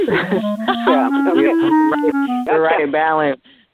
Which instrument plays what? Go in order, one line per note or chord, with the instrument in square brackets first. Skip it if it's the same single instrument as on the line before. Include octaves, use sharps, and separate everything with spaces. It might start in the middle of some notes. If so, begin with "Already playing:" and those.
[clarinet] F3
F#3
A3
G#3
A3
B3
A#3
C4
C#4
E4
E4
D#4
D4
C#4
B3